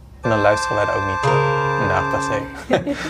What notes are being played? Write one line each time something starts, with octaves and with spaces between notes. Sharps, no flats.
C5 A5 D6
C#3 A#4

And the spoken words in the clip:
En dan luisteren wij daar ook niet uh, naar per se.